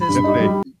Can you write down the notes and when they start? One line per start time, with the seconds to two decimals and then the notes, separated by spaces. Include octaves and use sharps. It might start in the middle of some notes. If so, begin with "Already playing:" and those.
Already playing: B5
0.08 G2
0.24 D#4
0.40 G3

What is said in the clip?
esto. Inserte.